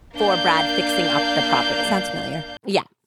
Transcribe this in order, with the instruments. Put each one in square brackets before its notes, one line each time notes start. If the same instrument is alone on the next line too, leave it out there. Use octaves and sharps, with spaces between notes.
[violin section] A#3 D4 F5 G6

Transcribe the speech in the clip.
for Brad fixing up the property. Sounds familiar. Yeah.